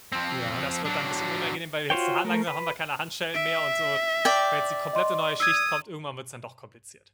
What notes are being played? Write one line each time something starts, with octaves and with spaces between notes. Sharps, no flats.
F3 C4
F#3 D4
F4 F#4 C5 C#5 G5
A3 A#4
B4
E5 D7
D5 G5
D#5 C6
D#6 E6 G#6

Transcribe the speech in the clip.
Ja. Und das wird dann ein bisschen unangenehm, weil jetzt langsam haben wir keine Handschellen mehr und so, wenn jetzt die komplette neue Schicht kommt, irgendwann wird es dann doch kompliziert.